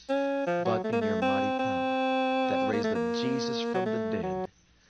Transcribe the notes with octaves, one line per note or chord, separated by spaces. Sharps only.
C#4
F3
F#3
A3
A#3
A3
C4
C4
A#3
A3
A#3
F#3
A3
F#3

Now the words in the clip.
but in your mighty power that raised up Jesus from the dead.